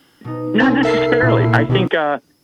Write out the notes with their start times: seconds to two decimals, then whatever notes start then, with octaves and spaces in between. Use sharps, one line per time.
0.24 B2 D#4
0.60 C2 G#3 C4 C#4 F6
0.83 A4 A#4 E5 C7
1.23 A#2 E4
1.69 B2 D#3 D#4 E4 G4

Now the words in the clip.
Not necessarily. I think uh,